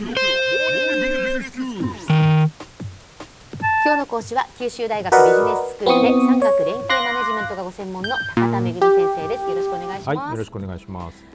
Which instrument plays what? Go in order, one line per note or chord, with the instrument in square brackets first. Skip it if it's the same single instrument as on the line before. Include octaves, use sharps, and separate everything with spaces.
[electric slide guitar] C5
D#3
[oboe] A5
[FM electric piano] F#4 A#4 B4 D5 D#5 F#5
B3 C4 E4 C#6 D#6
C#5
F5 C6 D6 F#6 A#6
[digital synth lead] G6
A#2
G4